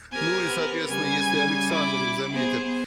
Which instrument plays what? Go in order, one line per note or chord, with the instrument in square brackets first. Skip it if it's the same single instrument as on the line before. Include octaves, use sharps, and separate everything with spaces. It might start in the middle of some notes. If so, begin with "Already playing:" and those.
[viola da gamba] C4 G4 A#4 [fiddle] G#5
[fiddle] B3
[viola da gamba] C#3 G3 [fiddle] G#5
[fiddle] E4 D6
[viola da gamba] B3 C5 [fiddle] G#4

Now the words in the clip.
Ну и, соответственно, если Александр их заметит